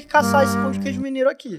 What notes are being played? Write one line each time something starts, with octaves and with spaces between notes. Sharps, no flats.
G2 A#3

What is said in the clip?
ter que caçar esse pão de queijo mineiro aqui.